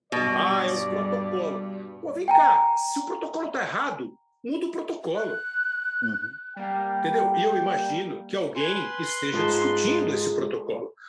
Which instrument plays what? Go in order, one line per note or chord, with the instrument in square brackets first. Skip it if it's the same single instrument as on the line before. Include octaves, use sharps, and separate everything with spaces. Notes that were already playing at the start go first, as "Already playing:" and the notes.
[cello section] G2 [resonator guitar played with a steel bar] B2 [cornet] D5
[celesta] G5 G#5 A#5
[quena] F#6
[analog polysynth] G3 A#3 [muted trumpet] G5
[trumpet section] B4 C6 [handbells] G#5 G#6
[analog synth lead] G#2 [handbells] F4 G#4 A5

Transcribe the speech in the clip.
Ah, é o protocolo. Pô, vem cá, se o protocolo está errado, muda o protocolo. Uhum. Entendeu? E eu imagino que alguém esteja discutindo esse protocolo.